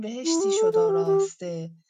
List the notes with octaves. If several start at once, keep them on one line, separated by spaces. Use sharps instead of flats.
E4
G4
A4
A4
G4
G4